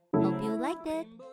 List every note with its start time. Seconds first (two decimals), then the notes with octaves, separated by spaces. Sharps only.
0.13 C#3 F#3 A3 E4